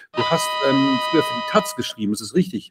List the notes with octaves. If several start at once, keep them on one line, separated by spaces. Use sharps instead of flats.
D#5 B5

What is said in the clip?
Du hast ähm, früher für die Taz geschrieben, ist es richtig?